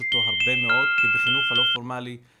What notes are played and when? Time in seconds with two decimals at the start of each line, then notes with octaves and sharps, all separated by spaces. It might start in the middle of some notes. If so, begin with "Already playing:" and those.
Already playing: C7
0.12 G7
0.40 E7
0.70 F6
0.98 E7
1.27 G7
1.56 G7